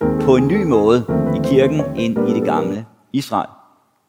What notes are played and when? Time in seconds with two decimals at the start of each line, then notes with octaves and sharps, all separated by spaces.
0.01 D#2 D#3 G#3 C4 A#4
0.19 A4
0.37 G#4
0.55 A4
0.73 G#4
1.08 D#2 D3 F3 A3 C4 A#4
1.26 B4
1.44 C5
1.62 C5
1.79 C#5
1.98 C5
2.16 A#2 G3 B3 D4 A#4
2.29 A4
2.42 A4
2.56 A#4